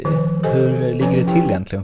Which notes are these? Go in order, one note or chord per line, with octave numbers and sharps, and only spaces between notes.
D#3 F3 B4
G4 A4 C5 D#5 G#5
F3 C#4 B4 C#5 G#5
E4 G4 G5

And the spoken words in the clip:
hur ligger det till egentligen?